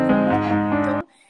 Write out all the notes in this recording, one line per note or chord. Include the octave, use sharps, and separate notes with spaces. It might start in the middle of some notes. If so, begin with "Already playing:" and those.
Already playing: D3 F3 C4 D#4
G#3
G#2
G#2
D4